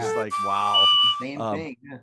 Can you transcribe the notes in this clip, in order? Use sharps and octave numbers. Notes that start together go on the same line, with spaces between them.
A4
D6
F#7